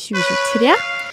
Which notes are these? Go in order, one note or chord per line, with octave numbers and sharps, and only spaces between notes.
B4 C#5
F5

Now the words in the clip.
2023.